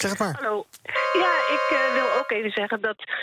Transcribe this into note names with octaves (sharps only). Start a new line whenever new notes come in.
C5 C#5 D#5 F6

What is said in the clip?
Zeg het maar. Hallo. Ja, ik uh, wil ook even zeggen dat